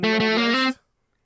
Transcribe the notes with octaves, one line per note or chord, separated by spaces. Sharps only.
A3
A3
A#3
C4